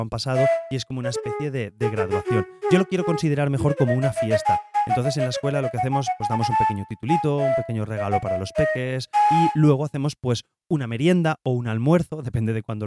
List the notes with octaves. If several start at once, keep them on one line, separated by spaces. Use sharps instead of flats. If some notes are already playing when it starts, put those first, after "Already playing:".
E5
C#5
A4
G#4
G#4
A4
G#4
F#4
G#4
F#4
G#4
E4
C#5
C5
D#5
E5
E5
D#5
G#5
G#5
F#5
E5
D#5
C#5
E5
D#5
E5
F#5
G#5
F#5
G#5
A5
G#5
A5
G#5
E5
D#5
F#5
E5
D#5
G#5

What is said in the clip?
han pasado y es como una especie de, graduación. Yo lo quiero considerar mejor como una fiesta. Entonces en la escuela lo que hacemos, pues damos un pequeño titulito, un pequeño regalo para los peques y luego hacemos pues una merienda o un almuerzo, depende de cuándo